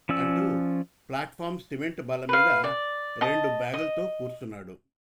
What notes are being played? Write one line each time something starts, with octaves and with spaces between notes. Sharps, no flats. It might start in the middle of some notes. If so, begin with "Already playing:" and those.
F3 C#4 D5 E6
B4 F5
D5
D#5 A5
D#5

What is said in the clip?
అంటూ ప్లాట్ఫామ్ సిమెంట్ బల్ల మీద రెండు బ్యాగులతో కూర్చున్నాడు.